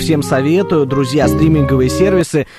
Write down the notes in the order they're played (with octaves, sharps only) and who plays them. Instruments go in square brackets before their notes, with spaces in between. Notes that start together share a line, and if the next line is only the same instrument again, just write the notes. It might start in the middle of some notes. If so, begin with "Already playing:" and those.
Already playing: [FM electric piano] G#2 F3 C4 G4
[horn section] G#4
A#4
C5
[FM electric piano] D#2 C#3 G#3 D#4 G4 [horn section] C#5
[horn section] C#5
C#5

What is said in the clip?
Всем советую. Друзья, стриминговые сервисы,